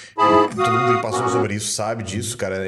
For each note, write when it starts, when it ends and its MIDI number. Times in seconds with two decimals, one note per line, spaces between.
0.18 0.45 44
0.18 0.45 64
0.18 0.45 68
0.18 0.45 81
0.18 0.45 83
0.58 1.01 66
0.58 1.01 77
0.58 1.01 87
1.11 1.42 54
1.11 1.42 58
1.11 1.42 59
1.11 1.42 61
1.11 1.42 66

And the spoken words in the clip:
e, todo mundo que passou sobre isso sabe disso, cara.